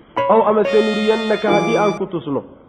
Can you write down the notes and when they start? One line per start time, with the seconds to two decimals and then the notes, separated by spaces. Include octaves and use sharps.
0.17 C#5 B5
0.65 C#5 D#5 F5
1.48 E3 F4 G#4 D6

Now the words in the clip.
aw amase nuriyannaka haddii aan ku tusno